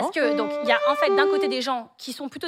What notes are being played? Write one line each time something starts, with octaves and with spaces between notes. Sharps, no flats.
D4
D5
G4